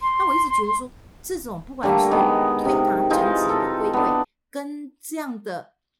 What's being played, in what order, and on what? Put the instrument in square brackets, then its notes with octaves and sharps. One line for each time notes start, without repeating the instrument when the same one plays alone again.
[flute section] C6
[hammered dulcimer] D3 G3 A3 A#3
D#3 G#3 B3
C3 D#3
E3 G#3 D#4 F4
A4
B3 D4